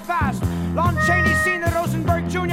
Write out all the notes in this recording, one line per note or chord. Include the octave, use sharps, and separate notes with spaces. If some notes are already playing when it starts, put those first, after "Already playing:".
D#5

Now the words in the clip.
Fast, Lon Chaney, Senior Rosenberg Jr.